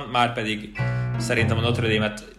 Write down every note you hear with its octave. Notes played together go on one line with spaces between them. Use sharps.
B1 B2 F#6 B6 D7 E7
A#3 E4
G2 C3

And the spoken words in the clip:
már pedig szerintem a Notre Dame-et